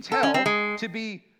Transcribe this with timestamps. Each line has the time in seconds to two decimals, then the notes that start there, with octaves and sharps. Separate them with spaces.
0.12 A4
0.23 C#4
0.34 C4
0.46 G#3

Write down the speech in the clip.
tell to be